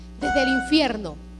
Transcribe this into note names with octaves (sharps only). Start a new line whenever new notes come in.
F#5